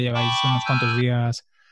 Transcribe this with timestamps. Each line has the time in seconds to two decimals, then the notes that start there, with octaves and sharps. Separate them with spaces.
0.15 G5 A5 B5 C#6 D6
0.65 G#5 E6 F6 G6